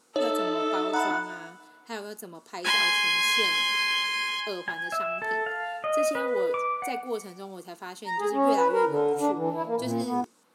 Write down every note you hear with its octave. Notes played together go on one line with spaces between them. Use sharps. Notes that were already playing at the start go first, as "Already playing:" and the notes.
D#4 A4 C#5 E5 A6
F#5 A#5 B5
G#5 C6
G#5
E5
A4
F5
D#5
B4
D6
F#5
A#5
G#4
C#4
B4
A#4
D3
D4
E3
E4
A#3
A#2
B3